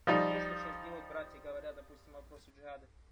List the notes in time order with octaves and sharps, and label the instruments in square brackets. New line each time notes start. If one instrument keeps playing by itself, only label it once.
[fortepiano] F3 G3 D#4